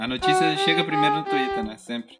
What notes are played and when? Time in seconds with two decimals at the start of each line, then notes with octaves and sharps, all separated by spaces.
0.22 F#4
0.56 G4
0.92 G#4
1.27 G4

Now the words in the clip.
A notícia chega primeiro no Twitter, né? Sempre.